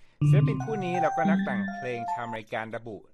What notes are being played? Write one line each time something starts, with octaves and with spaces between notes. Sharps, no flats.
D3
C3
F#5
G5
G3
A6
F5
A5